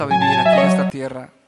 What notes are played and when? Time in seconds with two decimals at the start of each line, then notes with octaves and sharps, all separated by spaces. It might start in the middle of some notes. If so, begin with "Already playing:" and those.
Already playing: A2
0.10 F#3 G#5
0.22 A5
0.28 F#3 G#5
0.45 F#3 E5
0.53 D#5
0.58 C#5
0.63 F#3